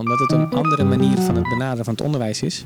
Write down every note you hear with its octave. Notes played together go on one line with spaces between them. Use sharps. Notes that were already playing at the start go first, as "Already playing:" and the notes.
D6
D#3
B3
D#6
G2
G3
F#3
F2
B5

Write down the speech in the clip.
Omdat het een andere manier van het benaderen van het onderwijs is.